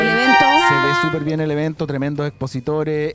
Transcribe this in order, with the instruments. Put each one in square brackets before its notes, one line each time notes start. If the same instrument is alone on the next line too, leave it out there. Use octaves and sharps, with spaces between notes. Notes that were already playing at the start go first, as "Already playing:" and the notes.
Already playing: [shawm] G4
[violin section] G5 A#5
[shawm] F4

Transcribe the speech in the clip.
¿El evento? Se ve súper bien el evento, tremendos expositores.